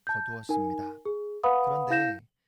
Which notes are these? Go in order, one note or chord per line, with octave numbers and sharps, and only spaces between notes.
A5 G6
D#4 A#4 G#5
G#4
B4 F5 F#5 B5 D#6
E4 F5 G6 A#6 E7